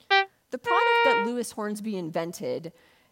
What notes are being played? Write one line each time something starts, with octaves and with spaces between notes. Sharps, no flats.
G4
A#4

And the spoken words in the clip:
The product that Lewis Hornsby invented